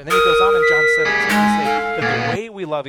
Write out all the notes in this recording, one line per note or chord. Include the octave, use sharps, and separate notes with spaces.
A#4 D#6
B6
G3 G#4
G#3 D#4 G#5
A4 F5
A#2 B3